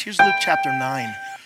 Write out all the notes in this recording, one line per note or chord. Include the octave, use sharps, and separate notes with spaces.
G5